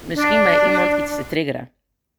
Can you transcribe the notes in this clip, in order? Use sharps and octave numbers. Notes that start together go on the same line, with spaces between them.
D4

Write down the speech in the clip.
misschien bij iemand iets te triggeren.